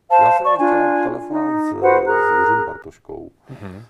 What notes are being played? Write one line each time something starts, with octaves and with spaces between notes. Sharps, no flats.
C5 F5 A5
D5 C#6
D4 F4 G#5
D#4
F#4 B4 C5 F#5
G#4 A#4 A#5 F#6